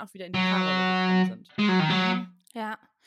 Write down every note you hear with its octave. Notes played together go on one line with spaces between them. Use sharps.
F#3
G#3
F#3
D#3
F#3